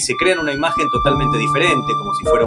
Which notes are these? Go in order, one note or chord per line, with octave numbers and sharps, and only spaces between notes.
D6
F#6
D6
D3
A#4 D#5